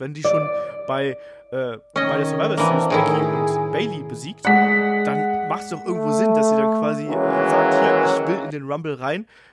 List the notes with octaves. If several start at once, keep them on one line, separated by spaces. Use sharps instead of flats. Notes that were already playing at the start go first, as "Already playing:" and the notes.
D5
D#3 C#4 D#5
E3 A#3 C4 D4
A2 D#3 E4 G#4
G#3 D5 F#5 B6
A3
D#3 E3 F#3 G#3 A#3 C#4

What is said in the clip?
Wenn die schon bei, äh, bei der Survivor Series Becky und Bailey besiegt, dann macht es doch irgendwo Sinn, dass sie dann quasi äh, sagt, hier, ich will in den Rumble rein